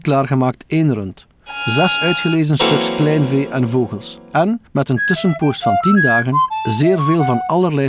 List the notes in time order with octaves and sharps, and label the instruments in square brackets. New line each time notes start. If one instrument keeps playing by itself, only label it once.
[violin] G#5 F6
[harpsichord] E3 F#3 A#3 C4 C#4 A4
[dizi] G#6
E5
G5
F5
E6
G#6
C6
A5
E5
C#6
F#5